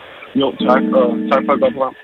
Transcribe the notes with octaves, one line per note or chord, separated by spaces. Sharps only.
F#3 G#3 A#3 B3 D#4 A4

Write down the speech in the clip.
Jo, tak, og tak for et godt program.